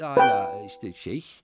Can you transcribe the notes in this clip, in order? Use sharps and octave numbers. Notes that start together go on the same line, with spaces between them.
B4 G5